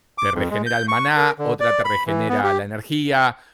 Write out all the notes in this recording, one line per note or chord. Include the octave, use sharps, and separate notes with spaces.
D6
F2
G#3
G6
C#6
A#4
D3
D5
B5
E3
B3
G4